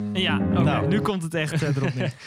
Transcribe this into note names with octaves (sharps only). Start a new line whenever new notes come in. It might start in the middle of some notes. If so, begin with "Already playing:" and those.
Already playing: G#2
G2
F2
G2
D#3
C#3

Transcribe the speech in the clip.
Ja, oké. Nou. nu komt het echt uh, erop neer.